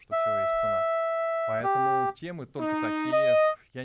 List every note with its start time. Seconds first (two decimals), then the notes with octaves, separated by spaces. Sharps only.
0.12 E5
1.64 G4
2.60 D#4
3.12 D#5